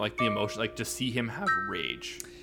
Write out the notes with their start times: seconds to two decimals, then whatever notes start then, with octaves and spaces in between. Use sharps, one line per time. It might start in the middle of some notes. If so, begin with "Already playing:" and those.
0.18 D#5 D6 C#7
1.47 E6 G6 A#6